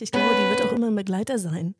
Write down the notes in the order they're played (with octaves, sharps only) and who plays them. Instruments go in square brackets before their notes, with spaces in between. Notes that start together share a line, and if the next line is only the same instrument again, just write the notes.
[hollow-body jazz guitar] B3 C#4 [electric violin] B4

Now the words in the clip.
Ich glaube, die wird auch immer ein Begleiter sein.